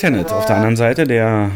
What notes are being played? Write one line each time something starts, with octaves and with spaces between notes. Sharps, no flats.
C#3
F3
E3
A3